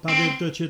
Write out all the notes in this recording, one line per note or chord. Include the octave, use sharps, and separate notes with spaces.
C4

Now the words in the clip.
Pamiętacie